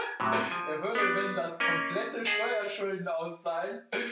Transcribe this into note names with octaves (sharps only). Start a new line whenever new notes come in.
A2 C3 F#3
F3 G#5
B3 D4
A#3 C#4 A#4 D#5 G#5
G#4 D#5 F#5 A5